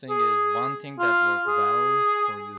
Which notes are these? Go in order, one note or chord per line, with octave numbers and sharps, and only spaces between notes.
G#4
F4
G#4